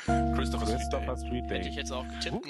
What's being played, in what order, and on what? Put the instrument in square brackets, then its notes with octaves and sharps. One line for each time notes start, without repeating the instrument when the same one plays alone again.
[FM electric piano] C#2 A#3 E4 F5